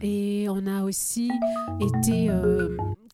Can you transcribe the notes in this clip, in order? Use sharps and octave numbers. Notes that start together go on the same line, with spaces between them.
A#3
E5
D#6
F#2
B2
A3
F3
D2
G#4
F#6
G2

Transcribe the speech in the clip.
Et on a aussi été. Euh,